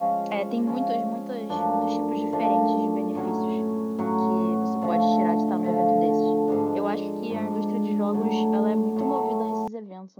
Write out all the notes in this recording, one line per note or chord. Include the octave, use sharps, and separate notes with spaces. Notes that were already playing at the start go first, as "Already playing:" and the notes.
Already playing: F3 G#3 C#4
F3 G#3 C#4
F#2 F3 A3 D4
F#2 F3 A3 D4
A2 F#3 C#4 F#4
A2 F#3 C#4 F#4
D3 F3 A3
D3 F3 A3
G#2 G#3 D4
G#2 G#3 D4
A2 F#3 A3
A2 F#3 A3